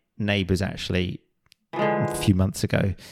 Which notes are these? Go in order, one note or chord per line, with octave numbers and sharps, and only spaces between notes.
D3 E3 F3 G#3